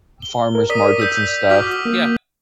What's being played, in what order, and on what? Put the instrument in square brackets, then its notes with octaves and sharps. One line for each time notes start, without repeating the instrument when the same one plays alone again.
[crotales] G7
[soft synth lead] A#4
[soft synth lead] D5 [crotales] D#6 B6 D#7
[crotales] E6 G6 B6
[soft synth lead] F#4 [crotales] D6 F6 B6
[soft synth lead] A#3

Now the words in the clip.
farmers markets and stuff. Yeah,